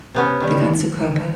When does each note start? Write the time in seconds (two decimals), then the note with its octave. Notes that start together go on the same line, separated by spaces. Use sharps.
0.14 C3 B3 C#4
0.40 D#3 G3